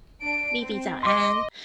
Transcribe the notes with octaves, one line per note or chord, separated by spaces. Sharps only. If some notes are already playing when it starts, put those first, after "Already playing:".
D4 D7
C4
D#5 C6 D6